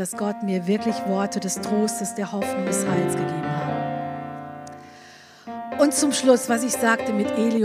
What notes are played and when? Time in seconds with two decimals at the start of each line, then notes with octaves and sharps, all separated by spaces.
0.13 A#3
0.78 A#3
0.89 C4
1.56 G3
1.65 A#3
2.42 C4
2.67 G3
2.86 D3
2.92 F3
3.18 D3
3.43 D3
3.61 C4
3.68 A#3
5.47 A#3
5.72 C4
5.97 D4
6.23 C4
6.48 D4
6.73 C4
6.99 C4
7.25 D4